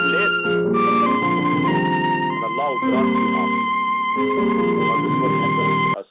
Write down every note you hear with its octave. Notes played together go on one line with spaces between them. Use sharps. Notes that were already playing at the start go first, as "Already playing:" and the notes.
Already playing: F3 G#3 F6
F3 G#3
G3 A#3
D6
A#3 D4
D4
G#3 C4 C6
D3 F3
D3
C3 D#3
F3
D#3 G3 A#5
C6
C4
G3 A#3
G#3 C4
G3 A#3
F3 G#3
D#3 G3 C6
D3 F3
C3 D#3 C6
D#3 G3
D#3 G3
D#3 G3